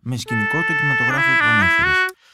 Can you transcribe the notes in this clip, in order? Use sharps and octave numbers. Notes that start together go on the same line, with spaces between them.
A4
D4
E4
D4
E4
F#4